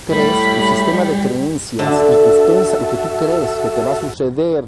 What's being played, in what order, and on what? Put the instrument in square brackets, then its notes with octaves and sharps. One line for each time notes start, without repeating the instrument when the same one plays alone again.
[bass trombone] A2 [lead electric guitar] G3 [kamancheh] B5
[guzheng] D3 A5 [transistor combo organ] F#4 A4 E5